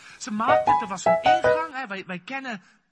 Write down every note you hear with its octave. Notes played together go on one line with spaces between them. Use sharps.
D#5 F#5
G#5 B5
E5 G#5
D#5 F#5
B4 D#5